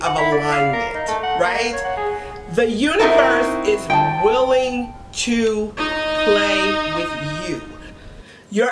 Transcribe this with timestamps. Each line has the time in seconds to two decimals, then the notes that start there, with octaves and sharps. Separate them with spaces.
0.06 F#5
0.18 E4
0.32 D5
0.52 F5
0.73 A#4
0.95 D#4
1.08 A3
1.24 F#5
1.45 A#3
1.73 C#5
1.85 F#5
1.97 G#4
3.00 C4 D#4 E4 F#4 A#4
3.90 G5 A5
5.77 D#4 D#5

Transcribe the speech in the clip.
of alignment, right? The universe is willing to play with you. Your